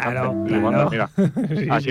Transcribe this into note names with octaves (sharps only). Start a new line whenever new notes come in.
G2 E5
E4
G#3 D4
D5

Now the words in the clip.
Claro, el cáncer. Y digo, claro. anda, mira, Sí, así sí.